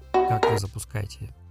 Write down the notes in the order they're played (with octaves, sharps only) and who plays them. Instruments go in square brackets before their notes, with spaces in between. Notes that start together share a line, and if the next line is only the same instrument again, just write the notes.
[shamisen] F#4
A#4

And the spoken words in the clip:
как вы запускаете